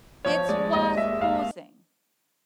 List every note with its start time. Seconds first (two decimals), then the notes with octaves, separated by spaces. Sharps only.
0.25 F3 C#5
0.49 G#3 D5
0.73 D#2 D#5
0.97 G#3 E5
1.20 D#2 F5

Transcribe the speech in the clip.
it's worth pausing